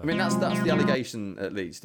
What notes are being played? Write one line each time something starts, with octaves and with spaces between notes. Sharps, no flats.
C3 G#3
F#3 C4 F4
C3 G#3
F#3 G#3 C4 F4